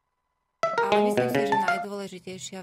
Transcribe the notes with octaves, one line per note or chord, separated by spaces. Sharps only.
E5
A#4
G#3
B2
C#3
A5
F5